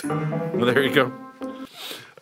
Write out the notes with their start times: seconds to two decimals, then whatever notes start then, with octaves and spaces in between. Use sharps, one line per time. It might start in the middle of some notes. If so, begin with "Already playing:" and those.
0.04 D3
0.10 D#3
0.32 E3
0.54 F#3
0.66 A#3
0.76 C4
0.87 C4
1.41 C4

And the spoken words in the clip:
Well, there you go.